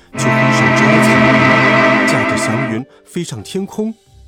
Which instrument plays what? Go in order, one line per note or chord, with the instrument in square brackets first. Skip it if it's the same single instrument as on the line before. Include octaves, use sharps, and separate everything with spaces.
[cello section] C3 A3 D#4 E4 G4 E5